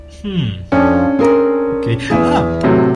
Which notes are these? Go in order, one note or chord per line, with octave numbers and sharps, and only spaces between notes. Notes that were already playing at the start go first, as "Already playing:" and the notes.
F2 C#4 D4
C4 G#4 A#4
E2 E4 G#4
A2 C3 F#3